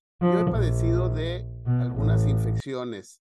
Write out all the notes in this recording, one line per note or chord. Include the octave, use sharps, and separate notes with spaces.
F3
A#1
B2
A1